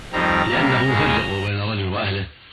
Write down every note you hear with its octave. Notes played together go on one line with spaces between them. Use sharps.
F2 D#3 G3 C4 A#5
C3 G3 A#3
D#2 C#3 G#3